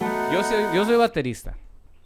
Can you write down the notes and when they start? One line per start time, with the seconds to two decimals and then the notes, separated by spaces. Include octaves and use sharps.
0.01 A3 B3 D#4 F#4 F#5 A5